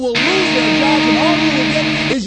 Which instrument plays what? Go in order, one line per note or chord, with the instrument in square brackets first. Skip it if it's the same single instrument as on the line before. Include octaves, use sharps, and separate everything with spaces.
[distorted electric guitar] D2 D#3 [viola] D#4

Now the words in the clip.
will lose their jobs, and all you will get is